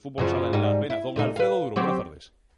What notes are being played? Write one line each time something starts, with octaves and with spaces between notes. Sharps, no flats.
F#2 C#3 F3
G#2 G3 D#4
E4
A#2 A3 D#4
B4 F5
F#3 C4 G4